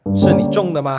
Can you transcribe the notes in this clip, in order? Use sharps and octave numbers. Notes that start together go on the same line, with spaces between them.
G2
D3 G3 A#3 C#4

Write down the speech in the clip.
是你种的吗？